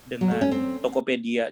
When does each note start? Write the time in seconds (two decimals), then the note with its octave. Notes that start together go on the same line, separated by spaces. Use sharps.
0.21 F#3
0.31 A3
0.41 C#4
0.51 C4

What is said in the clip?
dengan Tokopedia